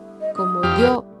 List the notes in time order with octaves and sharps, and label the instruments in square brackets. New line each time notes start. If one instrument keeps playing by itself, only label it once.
[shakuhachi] D#5
D#6
[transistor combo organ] F2 G4 F6
[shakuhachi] A#4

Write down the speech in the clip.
como yo